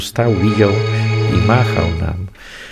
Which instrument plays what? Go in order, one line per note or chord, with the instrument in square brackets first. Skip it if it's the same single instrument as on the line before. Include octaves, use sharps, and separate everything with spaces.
[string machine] A2 G#4 D#6 C#7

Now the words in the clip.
stał, widział i machał nam.